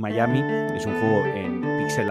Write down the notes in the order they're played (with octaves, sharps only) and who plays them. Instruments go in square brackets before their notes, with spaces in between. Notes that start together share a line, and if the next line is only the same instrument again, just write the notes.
[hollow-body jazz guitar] A3 [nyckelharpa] A4
[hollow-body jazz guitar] D3
A3
E2
[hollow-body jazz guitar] B3 [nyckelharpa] A4
[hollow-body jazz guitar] C#3
[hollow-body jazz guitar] G3 [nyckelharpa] G4
[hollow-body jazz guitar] B3
[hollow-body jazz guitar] D3 [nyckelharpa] A4
[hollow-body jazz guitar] D2